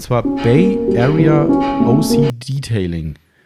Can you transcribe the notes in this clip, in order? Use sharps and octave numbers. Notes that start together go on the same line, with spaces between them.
C#4
A#3
G3
E3
C#4
A3
A#3